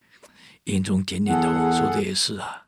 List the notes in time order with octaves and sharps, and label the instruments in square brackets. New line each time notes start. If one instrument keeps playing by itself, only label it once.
[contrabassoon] E2 [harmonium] G#4 A4 F#5